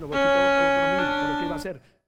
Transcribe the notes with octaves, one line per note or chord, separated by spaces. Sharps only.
C#4
D4